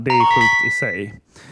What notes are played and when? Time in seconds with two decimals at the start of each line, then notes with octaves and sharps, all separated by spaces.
0.10 A#5
0.20 C#6
0.31 B6
0.41 B6